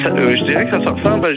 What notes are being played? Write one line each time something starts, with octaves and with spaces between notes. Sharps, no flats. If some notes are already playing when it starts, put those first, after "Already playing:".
Already playing: C#3
F#3 B3 D4
G#2 D#5
F3 A3
B2 D5 E5
G#3 B3 D4
F2
C3 E3